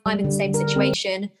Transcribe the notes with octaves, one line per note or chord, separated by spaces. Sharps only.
G3
D3
A#4
C4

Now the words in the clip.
I'm in the same situation.